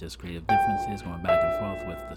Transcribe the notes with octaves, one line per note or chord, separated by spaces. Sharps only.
G5
E5